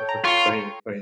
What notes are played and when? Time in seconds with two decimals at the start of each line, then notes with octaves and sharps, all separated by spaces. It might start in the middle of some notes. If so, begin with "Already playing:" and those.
Already playing: A4 C#5 G5
0.09 A#5
0.24 F4 C#6